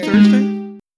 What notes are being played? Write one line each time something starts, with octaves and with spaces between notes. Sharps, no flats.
D#4
G#3
G4